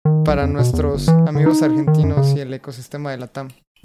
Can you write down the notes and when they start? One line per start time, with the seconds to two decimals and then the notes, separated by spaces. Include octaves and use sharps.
0.05 D#3
0.28 B1
0.42 F2
0.59 B2
0.73 E2
0.94 G1
1.08 E3
1.35 D3
1.46 D#4
1.87 D#3
2.03 F#2
2.17 C#3